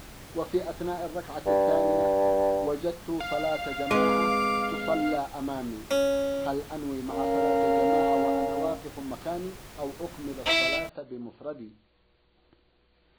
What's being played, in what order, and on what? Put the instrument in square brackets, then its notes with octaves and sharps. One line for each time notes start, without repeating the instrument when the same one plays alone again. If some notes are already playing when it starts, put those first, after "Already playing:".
[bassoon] G2
[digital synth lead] F5
[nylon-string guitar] G#3 [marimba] C4 B4 [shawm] D6
[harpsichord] C#4
[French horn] C#4 [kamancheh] A#4 F5
[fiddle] E4